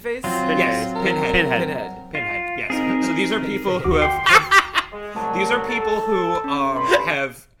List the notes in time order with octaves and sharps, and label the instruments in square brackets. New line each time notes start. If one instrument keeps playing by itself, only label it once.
[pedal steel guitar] F#3 C4 [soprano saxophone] F4
[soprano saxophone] A#4
[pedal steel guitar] F4
[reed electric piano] C4 D#4 [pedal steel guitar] G#4 A#4
[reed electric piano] D2 F#4 D6
[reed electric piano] G5 [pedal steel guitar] C6
[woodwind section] G#3
[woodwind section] C2 F#3 [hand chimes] A3 A5
[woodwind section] A4 [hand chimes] A6
[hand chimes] C#4
[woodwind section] G2 B5 [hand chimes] G4 C6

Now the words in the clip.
face? Pinhead. Yes, Pinhead. Pinhead. Pinhead. Pinhead. Yes. So these are people who have, have these are people who um have